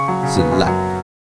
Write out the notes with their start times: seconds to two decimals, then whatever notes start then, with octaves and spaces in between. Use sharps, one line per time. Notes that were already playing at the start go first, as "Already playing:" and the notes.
Already playing: C#3 C#6
0.08 F#3
0.23 C#3
0.37 B3
0.52 F#2
0.67 F#3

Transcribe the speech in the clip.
是烂的，